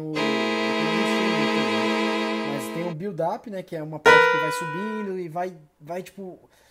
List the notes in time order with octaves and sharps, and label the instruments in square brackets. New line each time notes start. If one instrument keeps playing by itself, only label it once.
[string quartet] A3 E4 G#4 A#4 C5
[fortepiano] A#4 B4 B5